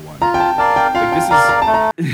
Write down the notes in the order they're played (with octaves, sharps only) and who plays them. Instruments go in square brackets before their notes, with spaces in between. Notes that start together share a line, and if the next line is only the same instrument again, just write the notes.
[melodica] F4 [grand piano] A#5
[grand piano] G5
A5
[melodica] A#4 D5 F5 [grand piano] A5
[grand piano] G5
[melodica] F4 [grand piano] F5
[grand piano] G5
[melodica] A#4 D5 F5 [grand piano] A#5
[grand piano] A#5
A5
[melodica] A3
[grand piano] A#5